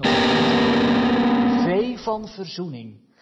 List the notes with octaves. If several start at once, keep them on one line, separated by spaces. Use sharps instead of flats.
A#3 B3 C#4 G4 A#4